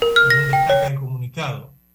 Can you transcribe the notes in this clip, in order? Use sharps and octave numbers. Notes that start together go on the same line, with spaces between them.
A#4
F6
A#6
G5
C#5